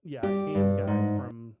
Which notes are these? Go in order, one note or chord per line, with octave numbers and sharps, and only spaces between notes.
G3 G4
G2
G#2